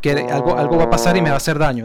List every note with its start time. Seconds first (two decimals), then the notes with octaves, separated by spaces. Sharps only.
0.11 B2
0.72 A#2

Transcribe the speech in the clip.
Que algo, algo va a pasar y me va a hacer daño.